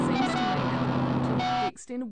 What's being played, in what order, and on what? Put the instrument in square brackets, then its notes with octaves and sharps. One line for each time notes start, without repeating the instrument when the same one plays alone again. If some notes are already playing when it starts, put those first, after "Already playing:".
Already playing: [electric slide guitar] E2 D3 F#3
G5
F#5
E5
F#5
E2 C3
F#5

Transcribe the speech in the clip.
seems to me that the warranty, the extended